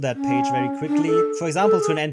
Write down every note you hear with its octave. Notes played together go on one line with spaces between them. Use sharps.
C#4
D4
A4
A4
G#4